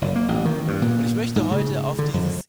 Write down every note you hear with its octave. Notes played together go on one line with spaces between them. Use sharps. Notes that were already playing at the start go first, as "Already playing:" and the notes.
F#1
A#3
A1
D#3
G2
A#2
G#2
C#3
D3
F2